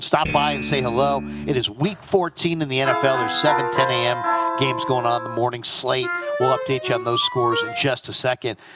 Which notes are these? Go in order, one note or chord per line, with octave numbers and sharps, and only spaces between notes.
D2 D3
E4 G#4 F5
B3
F4 A#4 A5
C5 D#5 A5 B5
E4 A5
F4
D5
A4
C5
D#5
F#4
D6
B5
C#6
A#4
F5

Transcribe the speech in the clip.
Stop by and say hello. It is Week 14 in the NFL. There's 7 10 a.m. games going on in the morning slate. We'll update you on those scores in just a second.